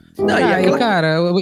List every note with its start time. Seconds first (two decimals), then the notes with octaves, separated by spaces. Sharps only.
0.18 G#2 E3 G#3 B3 G4
0.32 A4
0.45 G#4
0.58 G2 D3 G3 A#3 C#4 G#4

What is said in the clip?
Não, ah, e, aquela... cara,